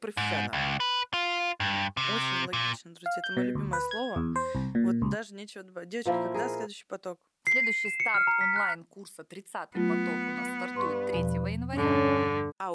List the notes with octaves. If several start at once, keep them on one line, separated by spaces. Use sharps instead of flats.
G#2
C#2
B4
F4
G2
C3
A#2
F5
G6
B2
D2
B4
G#6
E2
C5
C2
A#2
C#2
A#2 F3 A#3 E4
G#4 A#4
C7
D#7
E7
C#7
F6
A#5
B6
F#6
F#3 A3 B3 F4
G2 B4 C6 C#6
E2 B2 F3
G2 D3 C#4